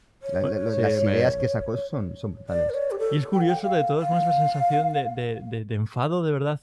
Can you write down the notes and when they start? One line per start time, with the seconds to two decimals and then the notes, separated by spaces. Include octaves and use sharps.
0.23 C#5
2.49 D5
2.70 A#4
2.74 C#5
2.91 G4
2.99 A4
3.33 G5
3.41 F5
3.50 G5
3.63 F5
4.00 F5